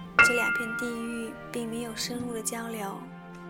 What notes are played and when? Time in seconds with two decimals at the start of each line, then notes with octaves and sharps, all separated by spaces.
0.19 F6 C7 E7